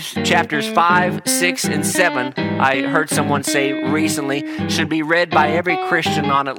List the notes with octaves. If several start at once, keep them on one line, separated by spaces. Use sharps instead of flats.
G2 D#3 F#3 A#3
A3
G2 D#3 F#3 G#3
C4
G#2 E3 G3
D#4
D4
G#2 E3 G3 D#4
C#4
G#2 D#3 G3 C#4
D#4
G#2 D#3 G3
G2 E3 G#3
G2 E3 G#3 F4
F#4
G2 D#3 G#3 G4
G#4